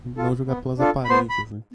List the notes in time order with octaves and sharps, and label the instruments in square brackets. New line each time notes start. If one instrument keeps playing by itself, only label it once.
[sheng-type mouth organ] F4 A4
B3
D4 F4 A4
B5
B3 C5 C6
B5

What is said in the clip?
Não jogar pelas aparências, né?